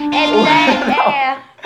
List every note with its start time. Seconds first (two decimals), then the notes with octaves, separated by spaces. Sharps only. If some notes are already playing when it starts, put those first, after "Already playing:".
Already playing: D4
0.12 F4
0.34 F4
0.51 E4
0.56 F4
0.78 C4